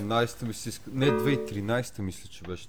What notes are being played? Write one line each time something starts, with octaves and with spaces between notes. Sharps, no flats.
A3 F#4 A4